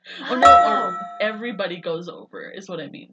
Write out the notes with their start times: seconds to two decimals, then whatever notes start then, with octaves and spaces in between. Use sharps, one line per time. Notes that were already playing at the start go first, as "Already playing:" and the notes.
0.43 F5 E6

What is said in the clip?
Or no, or everybody goes over is what I mean.